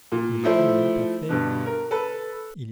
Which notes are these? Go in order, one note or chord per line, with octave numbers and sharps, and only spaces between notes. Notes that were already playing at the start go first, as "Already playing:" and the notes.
A#2
F3 A3 E4 C5
G2 B2 D3
A#4
A4 B4